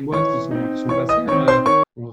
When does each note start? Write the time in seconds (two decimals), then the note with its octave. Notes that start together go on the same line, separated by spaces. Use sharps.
0.12 E3 C#5 C#6
0.51 C4 D#4
0.89 E3 C#5 C#6
1.09 D#5 D#6
1.28 D#4 C#5 C#6
1.32 C4
1.48 C5 C6
1.66 D#3 C#5 C#6